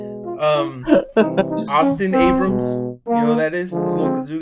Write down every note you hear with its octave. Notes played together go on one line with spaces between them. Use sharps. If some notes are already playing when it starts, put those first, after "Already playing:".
Already playing: B2 G#3
F4
E4
E4
C3 E3 G3 D#4
D#4
C#4
C4
B2 G#3
A#3
D3 F3 G#3
C4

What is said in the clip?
um, Austin Abrams. You know who that is? This little kazoo